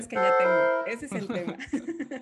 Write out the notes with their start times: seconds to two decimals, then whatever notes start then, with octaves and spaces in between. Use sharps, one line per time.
0.15 A4 C5 F#5
0.44 E4 A#4